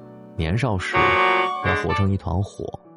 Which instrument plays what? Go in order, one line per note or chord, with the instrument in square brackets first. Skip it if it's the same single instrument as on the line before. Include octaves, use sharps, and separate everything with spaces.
[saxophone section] A#2 F3 F#3 [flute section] F#5 C#6 D6
[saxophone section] D3 G#3
A4 D5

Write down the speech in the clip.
年少时要活成一团火，